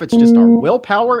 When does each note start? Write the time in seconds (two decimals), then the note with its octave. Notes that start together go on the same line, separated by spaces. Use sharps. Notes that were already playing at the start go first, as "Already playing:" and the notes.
0.12 A#3